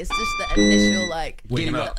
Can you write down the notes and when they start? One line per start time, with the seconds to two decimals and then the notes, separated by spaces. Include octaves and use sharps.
0.10 D6
0.56 G#2 B6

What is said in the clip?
It's just the initial like Waking the, up.